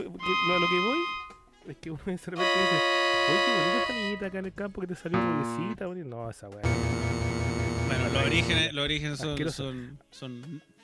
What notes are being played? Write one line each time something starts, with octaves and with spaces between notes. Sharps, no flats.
C6 D#6
F4 C#5 D#5 B5
A#2
E2 A#2 C#7